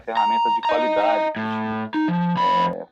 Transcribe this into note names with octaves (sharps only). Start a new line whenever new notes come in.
A#5
D#5 A#5
A2
D#4
F3
F2 B5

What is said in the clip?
ferramentas de qualidade que o Schmidt é,